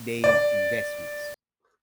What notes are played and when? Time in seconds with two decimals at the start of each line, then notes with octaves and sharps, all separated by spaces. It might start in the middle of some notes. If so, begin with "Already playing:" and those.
0.24 D5